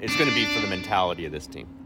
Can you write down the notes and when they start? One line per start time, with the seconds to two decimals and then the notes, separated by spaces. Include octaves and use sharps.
0.08 D4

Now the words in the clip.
It's going to be for the mentality of this team.